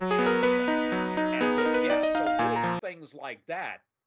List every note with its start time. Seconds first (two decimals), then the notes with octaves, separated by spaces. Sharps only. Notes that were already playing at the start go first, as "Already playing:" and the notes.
Already playing: F#3
0.11 G#4
0.19 B3
0.26 A#4
0.43 B3 B4
0.68 D#4
0.92 F#3
1.17 D#4
1.41 B3 G#4
1.58 A#4
1.66 D#4
1.74 B4
1.90 D#4 D5
2.03 D#5
2.15 D#4 F5
2.27 F5
2.39 A#2 G#5
2.56 A#5
2.64 F3